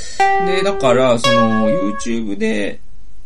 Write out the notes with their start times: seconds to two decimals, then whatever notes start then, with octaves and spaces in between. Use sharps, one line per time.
0.20 G4
1.24 C#5